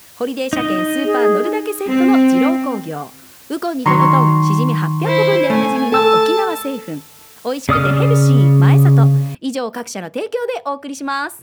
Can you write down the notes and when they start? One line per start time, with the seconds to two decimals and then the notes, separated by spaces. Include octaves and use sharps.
0.53 D#4 D#5
1.05 G#4
1.90 C4
3.86 D#3 F#3 A#5 C6 C#6
5.04 E4 C5
5.50 A3 G#5
5.92 A4 A5 E6
7.69 C#3 D5 D#6 F6